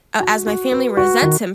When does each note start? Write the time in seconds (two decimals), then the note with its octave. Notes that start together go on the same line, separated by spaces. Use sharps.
0.20 F#4
0.47 F#4
0.72 B4
0.97 F#4
1.22 D#3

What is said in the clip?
uh, as my family resents him